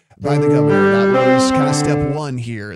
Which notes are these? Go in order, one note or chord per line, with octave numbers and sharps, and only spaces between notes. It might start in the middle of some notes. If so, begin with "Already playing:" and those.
D3
G3
C4
D3